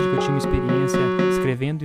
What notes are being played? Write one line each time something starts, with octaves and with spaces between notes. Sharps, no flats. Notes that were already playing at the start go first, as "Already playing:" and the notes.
Already playing: F#3
G#4
F#3
F#3
F#3
F#3